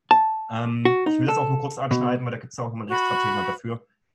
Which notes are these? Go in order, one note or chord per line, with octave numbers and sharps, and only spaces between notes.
A5
F#4
D#4
A4
B2
F#4 B5 C#6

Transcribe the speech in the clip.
Ähm, ich will das auch nur kurz anschneiden, weil da gibt es auch immer ein extra Thema dafür.